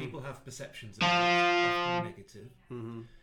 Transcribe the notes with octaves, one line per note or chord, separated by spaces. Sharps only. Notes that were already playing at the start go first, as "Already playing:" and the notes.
F3 F4